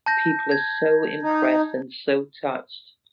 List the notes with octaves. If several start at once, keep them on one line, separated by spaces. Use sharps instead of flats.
A5 G6 A#6
G#6
D#4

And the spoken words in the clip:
people are so impressed and so touched